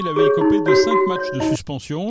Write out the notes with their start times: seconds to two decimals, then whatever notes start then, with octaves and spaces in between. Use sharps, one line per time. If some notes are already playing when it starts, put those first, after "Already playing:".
Already playing: C#6
0.16 G#4 C#5
0.41 D#4
0.66 F#4 C#5
0.91 F#4
1.16 C#5
1.40 D#4 D#5